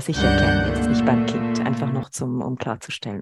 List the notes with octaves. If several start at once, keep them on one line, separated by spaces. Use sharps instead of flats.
C#2 G2 D#3 D4 F#5 G6
A#2 A3